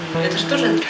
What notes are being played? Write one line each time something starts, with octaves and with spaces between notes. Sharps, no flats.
E3